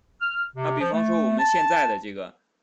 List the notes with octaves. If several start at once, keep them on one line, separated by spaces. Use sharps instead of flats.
F6
C3
F3
A3
A5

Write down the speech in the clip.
那比方说我们现在的这个。